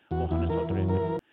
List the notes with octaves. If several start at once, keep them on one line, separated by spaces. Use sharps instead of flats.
E2 F#4
E2 E4
E3 A#4
F#2
E3 A#4